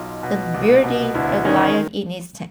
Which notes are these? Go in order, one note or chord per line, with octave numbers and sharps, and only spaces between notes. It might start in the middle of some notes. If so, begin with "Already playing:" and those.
Already playing: B1 D#4 F4
B2
C2
B2
D2 D4 E4
D#3 C#4 D#4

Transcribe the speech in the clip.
than bearding a lion in his,